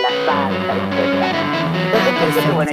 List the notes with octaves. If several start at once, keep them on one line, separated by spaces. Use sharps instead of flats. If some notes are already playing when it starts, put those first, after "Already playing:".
Already playing: B4
C#4
G2
F#3
G2
C#4
G2
F#4
D3 E4
E2 E4
F#3
B3 E4
D3 E4
E2 D4